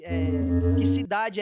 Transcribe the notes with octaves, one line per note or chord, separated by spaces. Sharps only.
F2
F#2
F2
E2
F2
F2
F#2